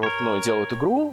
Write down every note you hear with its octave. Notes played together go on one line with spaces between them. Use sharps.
A#4 C#5